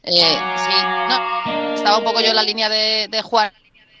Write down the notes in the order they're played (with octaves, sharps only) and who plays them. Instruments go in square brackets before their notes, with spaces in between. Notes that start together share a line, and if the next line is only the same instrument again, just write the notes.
[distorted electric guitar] F#4 C#5 [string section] F5 A#5 [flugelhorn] G#5 [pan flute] D6
[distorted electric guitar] A#3 [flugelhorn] D4 [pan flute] D#5
[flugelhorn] F#4